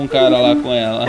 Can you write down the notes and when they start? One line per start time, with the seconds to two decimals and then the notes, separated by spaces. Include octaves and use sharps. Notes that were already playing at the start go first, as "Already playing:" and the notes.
0.10 A#4
0.19 F#4
0.27 D#4
0.35 D#5
0.44 D4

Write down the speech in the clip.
um cara lá com ela?